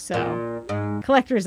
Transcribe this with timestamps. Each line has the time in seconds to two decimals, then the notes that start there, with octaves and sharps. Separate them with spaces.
0.14 A#2
0.69 G#2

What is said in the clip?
so collector's